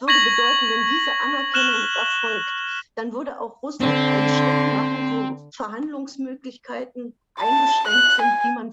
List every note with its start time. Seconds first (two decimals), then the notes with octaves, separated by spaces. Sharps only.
0.08 C#6 G#6 A#6 B6 F#7
1.54 F6 F#6 E7 F#7 G7
3.81 D3 C4
7.41 A5
7.88 F#6
8.22 G#5